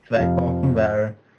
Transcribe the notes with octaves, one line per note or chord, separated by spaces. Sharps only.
F2 C3 F3 F5